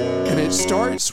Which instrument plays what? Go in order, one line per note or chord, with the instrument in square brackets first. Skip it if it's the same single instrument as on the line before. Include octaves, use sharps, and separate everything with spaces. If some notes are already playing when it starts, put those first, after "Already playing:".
Already playing: [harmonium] F#2 [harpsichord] B2
[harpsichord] C#4
[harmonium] F#2 [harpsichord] F#3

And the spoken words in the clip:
And it starts